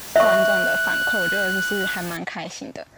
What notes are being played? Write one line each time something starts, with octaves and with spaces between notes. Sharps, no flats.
E5 C#6 F#6